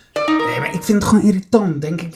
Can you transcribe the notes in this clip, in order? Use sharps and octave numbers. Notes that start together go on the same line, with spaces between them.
D5
D#4
A#4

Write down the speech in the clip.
Nee, maar ik vind het gewoon irritant, denk ik.